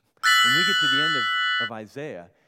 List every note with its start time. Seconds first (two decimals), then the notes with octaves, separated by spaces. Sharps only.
0.24 E6 F#6 A6 B6 F#7